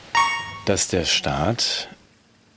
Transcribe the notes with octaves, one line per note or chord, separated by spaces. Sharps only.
A#5 C#6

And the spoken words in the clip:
dass der Staat